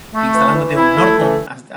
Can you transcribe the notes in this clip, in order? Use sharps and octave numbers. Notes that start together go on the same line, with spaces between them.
A3
E3
E3
E4
A3
E3